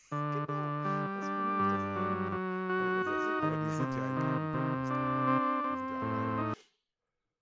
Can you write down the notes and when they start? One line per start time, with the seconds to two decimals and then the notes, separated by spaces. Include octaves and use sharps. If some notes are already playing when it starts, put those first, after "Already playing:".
0.12 D3
0.49 D3
0.85 G3
1.22 D4
1.59 G2
1.96 F#3
2.32 F#3
2.69 F#4
3.07 D#4
3.43 D#3
3.80 C3
4.17 D#3
4.54 C3
4.90 D4
5.27 C4
5.64 C4
6.02 A2
6.38 D#4